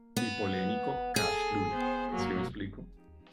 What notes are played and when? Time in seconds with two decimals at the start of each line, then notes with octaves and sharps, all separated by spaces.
0.16 B3
1.16 G#4 A4
1.73 B3 C5
2.12 F#3 A#3